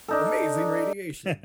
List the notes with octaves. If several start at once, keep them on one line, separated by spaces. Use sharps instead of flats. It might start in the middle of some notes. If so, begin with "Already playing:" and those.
D4 D#4 A4